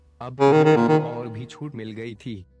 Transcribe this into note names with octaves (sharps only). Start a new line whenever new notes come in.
C#3
D#3
D#3
A#2
D#3